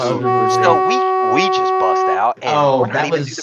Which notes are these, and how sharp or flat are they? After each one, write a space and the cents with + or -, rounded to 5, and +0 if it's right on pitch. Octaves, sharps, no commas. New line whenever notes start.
F#4 +25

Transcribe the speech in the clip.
absolutely. So we we just bust out and Oh, we're not that even was- through the